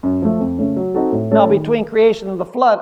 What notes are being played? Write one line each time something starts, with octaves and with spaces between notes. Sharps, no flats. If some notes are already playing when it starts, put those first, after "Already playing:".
F#2
F3 A3
F2
C#3 A3 C#4
F#3
C4 D#4 F#4 A4
A2
A3 C#4 A4 C#5
D#3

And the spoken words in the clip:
Now, between creation and the flood,